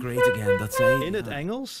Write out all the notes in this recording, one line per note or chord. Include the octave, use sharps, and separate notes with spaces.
B4
B4
C5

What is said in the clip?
great again, dat zei In het Engels.